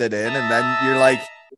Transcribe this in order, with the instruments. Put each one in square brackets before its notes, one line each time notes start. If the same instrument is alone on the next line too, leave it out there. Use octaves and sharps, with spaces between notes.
[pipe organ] D#5 E5 A5 A#5 E6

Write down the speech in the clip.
it in, and then you're like,